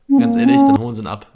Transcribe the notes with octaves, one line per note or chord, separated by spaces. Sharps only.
C#4
A#3
C#4